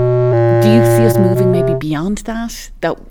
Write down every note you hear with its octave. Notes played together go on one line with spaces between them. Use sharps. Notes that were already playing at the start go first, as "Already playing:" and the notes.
Already playing: B2
A#2
A#2
B2
C3